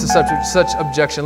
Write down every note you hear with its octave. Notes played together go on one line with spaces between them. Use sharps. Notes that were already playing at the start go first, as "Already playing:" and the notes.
Already playing: C2 B2 G3 A#3
F#5 G#5
G5 A5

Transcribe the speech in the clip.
to such, such objection.